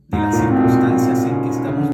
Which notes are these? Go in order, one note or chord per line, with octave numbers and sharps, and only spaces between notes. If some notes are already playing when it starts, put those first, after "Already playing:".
G#2 D#4
A#2
A2
C4
B2
A#2
C4
C#4
C#3 D4
D3